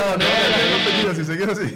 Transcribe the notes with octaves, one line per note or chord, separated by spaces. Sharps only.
D#2 A3